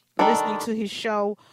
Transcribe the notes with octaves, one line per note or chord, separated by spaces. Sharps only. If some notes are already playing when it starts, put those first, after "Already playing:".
D#3 G3 D4 A4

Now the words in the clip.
listening to his show